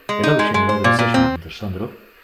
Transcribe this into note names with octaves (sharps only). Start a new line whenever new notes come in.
G#3
D#4
G#3
G#3
C5
A#2
A#2
C4